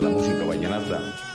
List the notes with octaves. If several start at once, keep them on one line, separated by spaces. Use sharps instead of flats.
G#3 D4 G#4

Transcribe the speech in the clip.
la música vallenata,